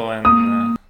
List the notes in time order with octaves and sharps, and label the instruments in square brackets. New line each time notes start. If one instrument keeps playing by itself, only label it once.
[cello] A#3 [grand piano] D#6